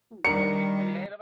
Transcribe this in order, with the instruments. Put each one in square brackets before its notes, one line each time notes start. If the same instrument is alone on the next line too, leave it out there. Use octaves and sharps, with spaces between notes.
[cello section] D#3 G3 [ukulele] D4 A#4 A#5 [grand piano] C#7